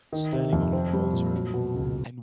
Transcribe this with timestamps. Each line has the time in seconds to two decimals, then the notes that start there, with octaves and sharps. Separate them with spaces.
0.13 D#3
0.33 C3
0.53 F2
0.73 C4
0.93 G3
1.13 A#2
1.34 F#3
1.54 B2
1.74 C#2